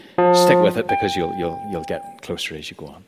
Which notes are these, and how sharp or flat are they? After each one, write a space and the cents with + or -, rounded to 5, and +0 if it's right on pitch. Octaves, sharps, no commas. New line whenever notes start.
F3 +30
G5 +25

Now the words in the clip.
stick with it because you'll, you'll, you'll get closer as you go on.